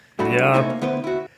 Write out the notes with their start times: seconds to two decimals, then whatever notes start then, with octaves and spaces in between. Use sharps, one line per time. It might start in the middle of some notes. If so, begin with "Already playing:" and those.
0.19 G2 F#3 A3 D4 F#4 B5
0.54 C3 A3 C4 C#4 D#4 E4
0.70 A#3
0.81 D3 B3 E4 B4 C5
1.04 E4 F#4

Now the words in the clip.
Ja,